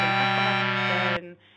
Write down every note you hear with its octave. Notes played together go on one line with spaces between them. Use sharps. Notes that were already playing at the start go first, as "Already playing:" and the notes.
Already playing: B2 G3 G5
F#5